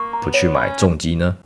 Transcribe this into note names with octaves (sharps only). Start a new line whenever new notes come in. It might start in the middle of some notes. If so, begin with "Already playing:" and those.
Already playing: A#3 C#6
A#5
B3
C#5
C#4 B5